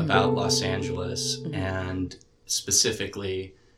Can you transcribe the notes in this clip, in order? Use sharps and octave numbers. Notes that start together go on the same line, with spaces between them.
C3 B3 G#4 A4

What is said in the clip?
about Los Angeles Mhm. and specifically